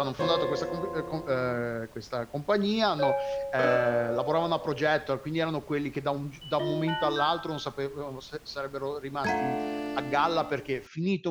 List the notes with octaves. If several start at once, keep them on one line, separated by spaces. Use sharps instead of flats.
E2 B3 F4 C5 C#5
C#5 G#5
B3 D4 E6
F#7
F4 D#5 E5 G7
A5 F#6 A#6 F#7
E4
E6 G6
A3 D4 F4 F#5 A#5 G#6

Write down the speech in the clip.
hanno fondato questa, eh, eh, questa compagnia, hanno, eh, lavoravano a progetto, quindi erano quelli che da un, da un momento all'altro non sapevano se sarebbero rimasti a galla perché finito